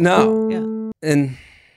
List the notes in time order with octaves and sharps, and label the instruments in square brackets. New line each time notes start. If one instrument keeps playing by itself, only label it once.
[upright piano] A3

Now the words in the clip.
no. Yeah. And